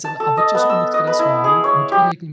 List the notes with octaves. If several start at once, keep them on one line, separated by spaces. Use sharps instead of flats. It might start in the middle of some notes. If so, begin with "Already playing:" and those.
A5
A4
D#5
B3
E6
D#5
B4
E4
G#4
C#5
G4